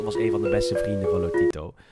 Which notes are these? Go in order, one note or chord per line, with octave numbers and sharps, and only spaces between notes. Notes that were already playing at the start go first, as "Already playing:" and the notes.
Already playing: G#4
F4
B4
D5
G#4
F4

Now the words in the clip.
Was een van de beste vrienden van Lotito.